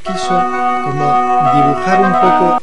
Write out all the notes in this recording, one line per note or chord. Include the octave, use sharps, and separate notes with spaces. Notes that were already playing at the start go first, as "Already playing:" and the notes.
F#4 E5
B3
F#5
F#4
B3 F#5
F#4
F#4
B3
F#4
B3
B3 E5
F#4
F#4
B3 D#5
C5
B3
E5
D#4 F#5
B3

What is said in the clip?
quiso como dibujar un poco